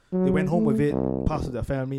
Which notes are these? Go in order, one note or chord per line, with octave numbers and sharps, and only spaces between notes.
F#3
A3
C2
E1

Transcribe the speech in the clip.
They went home with it, passed to their family.